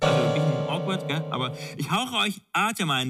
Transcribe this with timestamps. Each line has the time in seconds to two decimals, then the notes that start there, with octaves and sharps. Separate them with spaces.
0.02 D3 D#3 F3 B3 C#4 D4